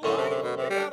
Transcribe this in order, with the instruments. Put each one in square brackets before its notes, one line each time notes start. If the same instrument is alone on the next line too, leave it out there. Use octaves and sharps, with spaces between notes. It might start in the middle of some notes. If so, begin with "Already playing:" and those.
[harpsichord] F#2 D3 A3 [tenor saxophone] A2
[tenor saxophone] C3
C3
B2
C3
G3